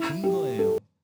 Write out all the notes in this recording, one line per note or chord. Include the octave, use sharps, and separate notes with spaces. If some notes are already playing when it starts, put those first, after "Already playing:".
Already playing: E4
G4
A4